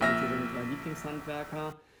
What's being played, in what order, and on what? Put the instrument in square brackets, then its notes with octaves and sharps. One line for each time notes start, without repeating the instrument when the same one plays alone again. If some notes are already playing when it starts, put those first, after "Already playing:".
[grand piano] A#1 A#2 E5 F6 A#6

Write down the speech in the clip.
er hat hier seine drei Lieblingshandwerker,